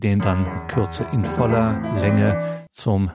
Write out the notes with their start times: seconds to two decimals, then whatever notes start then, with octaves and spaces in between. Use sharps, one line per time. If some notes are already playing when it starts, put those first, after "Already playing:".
0.19 F#2
0.45 E2
0.71 E2
0.97 E2 E4
1.23 E2 G3
1.37 G3
1.49 A2 A3
1.66 C4
1.75 E3
1.83 E4
1.96 D4
2.01 E3
2.09 C4
2.22 D4
2.27 E3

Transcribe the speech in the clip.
den dann in Kürze in voller Länge zum